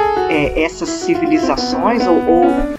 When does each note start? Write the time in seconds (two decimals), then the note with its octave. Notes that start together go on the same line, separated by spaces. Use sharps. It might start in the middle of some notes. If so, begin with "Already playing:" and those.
Already playing: G#4 A4
0.16 F#4
0.87 E4
1.01 F#4
1.15 F4
1.25 F4
1.34 E4
1.43 C4
1.58 B3
1.72 C4
2.00 B3
2.28 B3
2.42 C#4
2.57 D4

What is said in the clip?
é, essas civilizações ou, ou